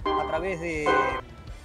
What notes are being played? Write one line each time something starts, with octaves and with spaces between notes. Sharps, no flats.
D#4 G4 C6
D#4 G4 B4 C5 F#5 C6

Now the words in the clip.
a través de